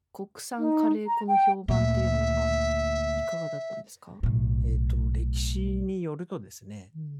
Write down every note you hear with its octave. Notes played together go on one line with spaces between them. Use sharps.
D#4
A#5
G5
D2 A#2 E5
B1 A2